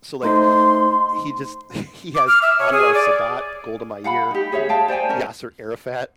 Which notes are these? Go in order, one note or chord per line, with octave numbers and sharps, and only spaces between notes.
A3 D#4 C5 C6
D6
F6
E5
C#5
G#4
D5
F5 F#5 A5 B5
D#4 G4
G#4 C#5 E5
F5 G5 A5
C5 D5 G5 G#5
C#4 A#4